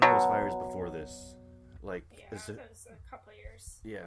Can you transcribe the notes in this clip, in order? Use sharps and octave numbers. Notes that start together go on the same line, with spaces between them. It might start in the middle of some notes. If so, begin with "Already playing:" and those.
B2 F#3